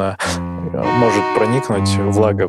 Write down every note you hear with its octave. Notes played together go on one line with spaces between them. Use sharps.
F2
D#4 F#4
G2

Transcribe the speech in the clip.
э, может проникнуть влага